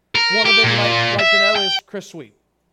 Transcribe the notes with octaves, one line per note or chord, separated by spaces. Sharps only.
A#4
G4
A#2
E5
G5